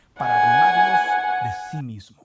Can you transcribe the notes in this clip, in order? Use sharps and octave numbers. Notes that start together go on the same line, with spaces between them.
F#5 G#5